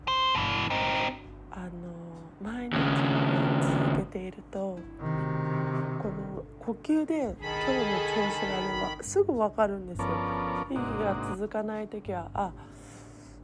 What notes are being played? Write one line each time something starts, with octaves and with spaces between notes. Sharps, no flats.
C5
B2 E3
C4 D#4
D#2 C#3
C3 D#3
D#3 G#4 A4 B5
F3 B3 C#4 A4 A#4 D5
G#2 C3 A#3 D4 D#4 F#4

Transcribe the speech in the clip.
あの毎日これ続けているとこの呼吸で今日の調子がねすぐ分かるんですよ。息が続かない時はあ